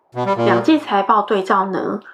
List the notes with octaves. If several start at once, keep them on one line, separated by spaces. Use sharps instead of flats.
B2
G3
A#2